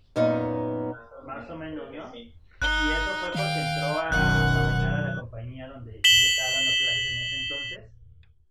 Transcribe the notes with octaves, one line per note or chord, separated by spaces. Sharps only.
F#2 A#2 B3 C#4 D#4
G1 D#4 F#6 G7
D#3 F5 G5
F1 B1 F#2 D#3 F#5 F#6
B6 E7 F#7 G7